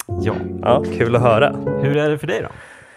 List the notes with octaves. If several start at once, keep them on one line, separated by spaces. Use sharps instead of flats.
F4
F#2 F3 A3 F#4
F#2 F3 A3 A4
C#3 G#3 C#4
C#3 G#3 C#4 B4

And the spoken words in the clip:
Ja. Ja, kul att höra. Hur är det för dig då?